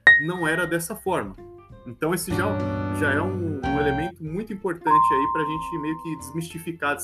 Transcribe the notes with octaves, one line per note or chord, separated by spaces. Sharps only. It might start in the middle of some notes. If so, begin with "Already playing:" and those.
A#6
G2 A#2 E3 F#3 C#4 D4 F#4
B2
C2 F3 A#3 C#4 C#5 G5
A#5 C6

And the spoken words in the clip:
não era dessa forma. Então esse já, já é um, um elemento muito importante aí para a gente meio que desmistificar de